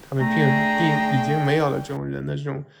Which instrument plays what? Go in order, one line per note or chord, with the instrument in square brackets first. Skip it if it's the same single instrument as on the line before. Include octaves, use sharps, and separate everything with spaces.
[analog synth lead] A3 [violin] D4 G#4 [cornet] G5 [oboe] A#5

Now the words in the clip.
他们并并已经没有了这种人的这种